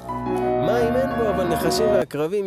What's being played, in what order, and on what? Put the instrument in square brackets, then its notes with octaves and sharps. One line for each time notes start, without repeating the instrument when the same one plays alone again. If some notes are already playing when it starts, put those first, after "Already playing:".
Already playing: [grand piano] B1
B2 B5
F#3 G#5
F#5
F#3 D#5
B2
D#2
D#2
D#2 C#5
D#2
C#2
F#3
B2 D#5